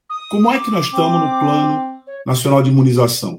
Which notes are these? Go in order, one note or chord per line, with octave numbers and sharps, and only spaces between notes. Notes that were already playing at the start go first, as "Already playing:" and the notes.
D#6
D6
C4
C#5